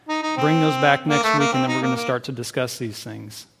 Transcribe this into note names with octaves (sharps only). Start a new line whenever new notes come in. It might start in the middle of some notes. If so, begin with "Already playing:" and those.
D#4
D#4
C4
A#3
A3
A#3
C4
D#4
A#3
A#3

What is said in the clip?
bring those back next week, and then we're going to start to discuss these things